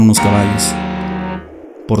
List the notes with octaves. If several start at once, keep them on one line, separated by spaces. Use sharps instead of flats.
D#2 F#3 G5 A#5 C#7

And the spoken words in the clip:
unos caballos. Por